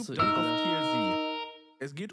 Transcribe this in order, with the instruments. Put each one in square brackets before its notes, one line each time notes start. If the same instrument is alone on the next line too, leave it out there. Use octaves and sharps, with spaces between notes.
[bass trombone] D#4 [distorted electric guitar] A#4 [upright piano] E6